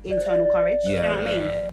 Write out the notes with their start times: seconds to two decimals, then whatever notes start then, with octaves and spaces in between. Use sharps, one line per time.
0.11 D5
0.17 C5
0.26 E5
0.31 D5
0.45 D5
0.59 E5
0.86 C5
0.94 B4
1.00 A4
1.14 B4
1.28 D5